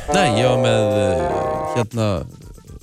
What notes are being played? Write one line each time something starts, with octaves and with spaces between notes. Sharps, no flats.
D3
C3
F3
D#3